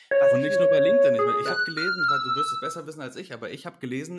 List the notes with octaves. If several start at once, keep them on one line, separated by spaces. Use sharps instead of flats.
C#5
G#4
F#6
F6
E6